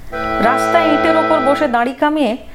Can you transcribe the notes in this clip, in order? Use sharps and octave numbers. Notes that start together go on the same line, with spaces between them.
A2 B4 E5 G5